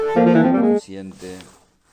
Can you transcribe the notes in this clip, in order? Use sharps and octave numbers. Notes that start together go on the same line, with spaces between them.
F3 A#3
F3
E3
F3 C4
G3 A#3
G#3